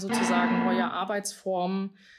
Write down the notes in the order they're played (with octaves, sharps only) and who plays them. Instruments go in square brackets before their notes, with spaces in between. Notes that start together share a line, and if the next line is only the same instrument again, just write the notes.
[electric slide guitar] A#3 B3 A4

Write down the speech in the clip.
sozusagen neuer Arbeitsformen